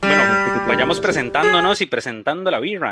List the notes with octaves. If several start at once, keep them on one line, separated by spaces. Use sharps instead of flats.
G3
G#4